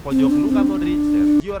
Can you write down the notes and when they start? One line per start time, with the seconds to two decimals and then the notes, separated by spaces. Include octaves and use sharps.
0.11 C4
0.29 D4
0.47 C4
0.65 D4